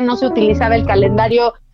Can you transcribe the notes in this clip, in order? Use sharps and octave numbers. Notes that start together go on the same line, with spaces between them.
G4
F#4
E4
D4
E2 C#4
C#4
F#1
C#4
B2
A4